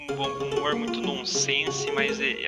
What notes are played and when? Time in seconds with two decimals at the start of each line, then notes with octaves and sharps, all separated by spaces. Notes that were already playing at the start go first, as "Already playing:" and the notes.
0.09 C#3 F5
0.24 C#5
0.41 C#3
0.52 A4
0.57 F#4
0.72 A#3
0.88 F4
1.04 F#3
1.35 C#3
1.67 C#3 F#4
1.87 A4
1.98 A3
2.09 A#4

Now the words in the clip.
um humor muito nonsense, mas é,